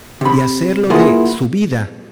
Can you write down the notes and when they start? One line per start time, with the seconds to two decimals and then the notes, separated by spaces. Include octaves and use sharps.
0.21 C3 B5
0.90 A#3 E4 F4 G#4 A#4 F#5